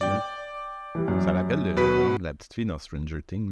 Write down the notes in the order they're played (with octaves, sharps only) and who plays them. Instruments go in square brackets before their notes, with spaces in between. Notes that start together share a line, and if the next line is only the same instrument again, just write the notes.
[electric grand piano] D5 G5
[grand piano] E3 G3
F#2
[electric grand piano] B2 B4 B6 [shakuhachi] F#4